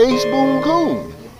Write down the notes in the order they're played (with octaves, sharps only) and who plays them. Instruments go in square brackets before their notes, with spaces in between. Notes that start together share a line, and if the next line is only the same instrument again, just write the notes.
[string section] D#3 C6 [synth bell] G#4 [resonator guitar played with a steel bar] C5 [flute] D5